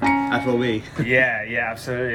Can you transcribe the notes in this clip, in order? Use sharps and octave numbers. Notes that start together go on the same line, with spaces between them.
C#4 A#5 C#7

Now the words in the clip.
And That's what we. yeah, yeah, absolutely.